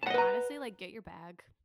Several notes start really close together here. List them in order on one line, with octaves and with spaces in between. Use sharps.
A5 F#5 D#5 B4 A#5